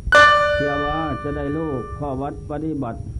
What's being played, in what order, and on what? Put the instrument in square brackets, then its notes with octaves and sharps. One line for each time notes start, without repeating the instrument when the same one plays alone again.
[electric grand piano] D5 F#6